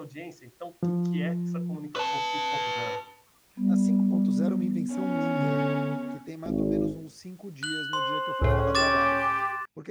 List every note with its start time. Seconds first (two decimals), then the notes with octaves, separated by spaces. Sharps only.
0.83 F3
1.96 B4 A5
3.57 G3 B3
4.95 C#4
5.36 D3
6.45 G#1
7.63 F#6 F#7
7.93 C5 C6
8.42 C#2 A2 C#4
8.75 G4 D6 A6 E7